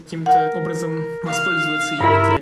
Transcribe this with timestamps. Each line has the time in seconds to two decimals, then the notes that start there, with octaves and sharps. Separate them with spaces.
0.26 A#4 F#5
1.28 F5
2.01 G2 E4 F4 A#4